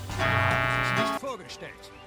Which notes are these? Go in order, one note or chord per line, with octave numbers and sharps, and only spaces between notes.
B2 F#3 A3 C#4 G#4
F#3 A3 C#4 G#4